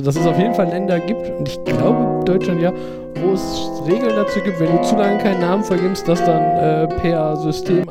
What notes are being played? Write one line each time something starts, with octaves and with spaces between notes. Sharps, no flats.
F3 G#3 C4 B4
C5
D#3 F#3 B3
C5
E3 G#3 C4
C#5
C5
B4
C#5
F3 G#3 B3
B4
B4
A#4
A4
G4
G#4
F#4
F3 A#3 G4
F#4
C3 D#3 G3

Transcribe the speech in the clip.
dass es auf jeden Fall Länder gibt und ich glaube Deutschland ja, wo es Regeln dazu gibt, wenn du zu lange keinen Namen vergibst, dass dann äh, per System